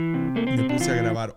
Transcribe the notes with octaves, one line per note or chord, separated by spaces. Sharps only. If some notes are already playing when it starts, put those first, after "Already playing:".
Already playing: E3
C3
A3 A#3
C4
C3 C4
D4
E3 F4